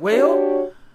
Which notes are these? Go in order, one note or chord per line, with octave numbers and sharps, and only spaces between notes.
D4 F#4 G4 C#5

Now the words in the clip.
왜요?